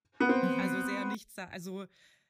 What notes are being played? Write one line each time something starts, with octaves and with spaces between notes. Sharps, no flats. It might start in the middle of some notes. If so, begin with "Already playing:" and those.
B3
C4